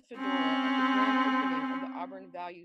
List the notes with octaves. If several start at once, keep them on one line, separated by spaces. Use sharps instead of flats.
C4 C#4